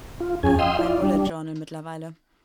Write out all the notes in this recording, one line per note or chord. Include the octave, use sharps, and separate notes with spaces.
F4
F2 C#4 G#4 G#5
D#5 F5 G5 C6 D#6 E6
E4 F4 D5
G3 D4